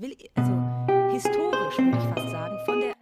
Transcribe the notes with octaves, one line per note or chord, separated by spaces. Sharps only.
B2
G4
G#4
C5
C4
A#2
D#5
G#4